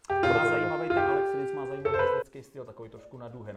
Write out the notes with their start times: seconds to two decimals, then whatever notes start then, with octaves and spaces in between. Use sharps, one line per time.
0.10 G4
0.23 F4
0.90 F4
0.97 G4
1.85 A4
1.94 C5
1.99 B4